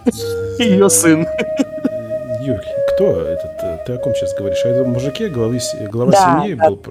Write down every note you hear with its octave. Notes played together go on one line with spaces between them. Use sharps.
A#4
B4
D#5
C#5
B4
C#5
D#5
D#5
E5
D#5
C#5
C#5
D#5
C#5
D#5
D#5